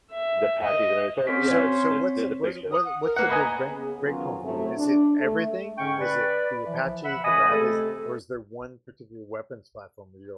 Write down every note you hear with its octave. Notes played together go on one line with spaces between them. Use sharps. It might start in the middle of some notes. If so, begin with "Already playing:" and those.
E5
D#5
C4 C#4 C5 C#5 B6
D#6
F#5
A#4
A#3 B4 F#5
B4 D#5 G#5 A#5
C#3 B3 G#4
D#3 F3 F#3 B3 C#4 F4
A2 C3 F#3 A3
D4
A3
G#2 D3 C#4 G5 C#6
B4 D5 B5
E3 F3
E5 F#5 B5
C#2 E3 D#5 G#5 B5 D#6
C3 A3 G#4 A4